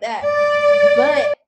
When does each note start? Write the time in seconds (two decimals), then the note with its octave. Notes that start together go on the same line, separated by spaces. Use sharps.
0.24 D5